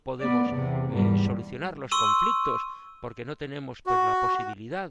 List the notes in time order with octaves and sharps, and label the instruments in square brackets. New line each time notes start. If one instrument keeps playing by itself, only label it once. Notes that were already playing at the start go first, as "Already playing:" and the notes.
[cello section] B3 D5
E2 C3
E2 G#2 G3
[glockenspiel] C6 C#6 E6 D#7
[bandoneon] F#4